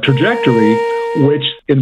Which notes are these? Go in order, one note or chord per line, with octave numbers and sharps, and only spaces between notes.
A#4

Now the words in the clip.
trajectory. Which, in